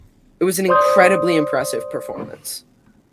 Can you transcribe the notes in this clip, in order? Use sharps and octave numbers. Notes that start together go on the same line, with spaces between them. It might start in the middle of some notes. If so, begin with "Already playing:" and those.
C5 D5 C6 D#6 G6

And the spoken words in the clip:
It was an incredibly impressive performance.